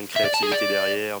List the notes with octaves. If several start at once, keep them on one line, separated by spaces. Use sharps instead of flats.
E5
D5
A5
G#4
D5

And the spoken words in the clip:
une créativité derrière,